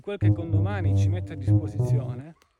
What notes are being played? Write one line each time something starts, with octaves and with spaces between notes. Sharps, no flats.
G#2
G2
G2
G#2
B2